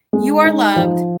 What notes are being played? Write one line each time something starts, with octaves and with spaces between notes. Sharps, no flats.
G#3
D#4
F3